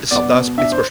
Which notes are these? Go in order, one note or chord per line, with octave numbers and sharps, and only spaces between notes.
B3 D5
B2
D4 E5
C5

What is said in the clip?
det er litt spørs